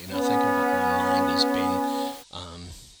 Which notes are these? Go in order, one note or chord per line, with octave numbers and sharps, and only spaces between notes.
B3 C#4